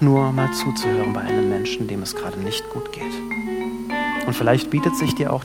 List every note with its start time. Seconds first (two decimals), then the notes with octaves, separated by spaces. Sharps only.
0.16 A3
0.37 A3 F4
0.60 A3
0.82 A#3 F#4
1.04 B3
1.26 F#4
2.13 G#4
2.44 A4
2.73 G#4
3.01 A#3 G4
3.31 A3
3.46 F#4
3.61 A#3
3.90 B3 D4
4.12 C#4
4.34 D#4
4.55 D4
4.77 C4 C#4
5.01 B3